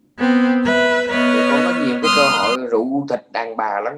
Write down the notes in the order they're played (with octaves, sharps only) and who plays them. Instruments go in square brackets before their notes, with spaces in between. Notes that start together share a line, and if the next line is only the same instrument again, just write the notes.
[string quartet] B3 C4
B4 E5
B3 B4 C#5 D#5 F6
C6 D#6 F6 F#6